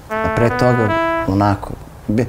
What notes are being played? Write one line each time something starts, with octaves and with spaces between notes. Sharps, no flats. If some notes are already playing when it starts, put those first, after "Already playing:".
A3
B3
E4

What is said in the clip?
A pre toga, onako,